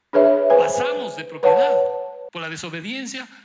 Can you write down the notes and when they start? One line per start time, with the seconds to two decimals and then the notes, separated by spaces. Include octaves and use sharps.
0.13 D4 G#4 B4 C#5 E5
0.50 B4 C5 G#5
1.43 B4 C#5 F#5 A5